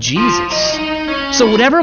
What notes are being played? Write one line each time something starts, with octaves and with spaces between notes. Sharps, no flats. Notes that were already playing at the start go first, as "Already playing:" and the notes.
F3
F#3 D#5
D#4
C#4
F4 B5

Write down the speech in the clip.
Jesus. So, whatever